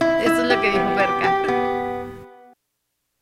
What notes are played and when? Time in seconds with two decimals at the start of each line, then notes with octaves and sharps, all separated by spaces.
0.01 E4
0.26 E4
0.50 G4
0.75 B3
1.00 G4
1.24 G4
1.48 B3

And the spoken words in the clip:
Esto es lo que dijo. Perca.